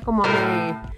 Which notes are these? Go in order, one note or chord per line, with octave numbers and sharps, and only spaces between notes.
A2 A#4